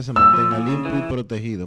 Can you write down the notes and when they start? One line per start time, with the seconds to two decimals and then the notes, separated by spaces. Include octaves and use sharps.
0.16 A#2 E6
0.33 F3
0.51 A#2
0.68 C#3
0.85 E3